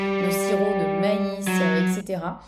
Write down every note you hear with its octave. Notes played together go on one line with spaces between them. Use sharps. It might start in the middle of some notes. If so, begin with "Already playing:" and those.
Already playing: G3
F#3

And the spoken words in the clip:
le sirop de maïs, etc.